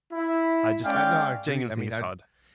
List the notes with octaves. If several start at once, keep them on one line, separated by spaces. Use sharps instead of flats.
E4
G#3 C#4 D5 F5 G5